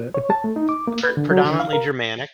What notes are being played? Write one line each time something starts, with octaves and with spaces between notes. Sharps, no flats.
C#5
A5
A3
D#4
D6
A#3
B4
D3
F#3
D3
F5
A#4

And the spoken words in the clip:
it. Predominantly Germanic,